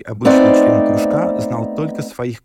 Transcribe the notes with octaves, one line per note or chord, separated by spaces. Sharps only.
A3 B3 C4 D#4 C5 D5